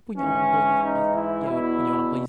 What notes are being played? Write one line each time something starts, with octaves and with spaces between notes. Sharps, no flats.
G#2 E3 C#4
D#4
E4
E2 B2 E4